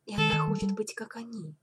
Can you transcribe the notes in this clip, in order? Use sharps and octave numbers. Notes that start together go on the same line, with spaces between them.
D#3 A4
D#3
G3
G3